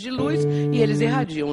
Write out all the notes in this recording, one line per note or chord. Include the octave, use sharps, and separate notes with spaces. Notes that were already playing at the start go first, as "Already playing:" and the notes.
D3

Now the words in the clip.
de luz e eles irradiam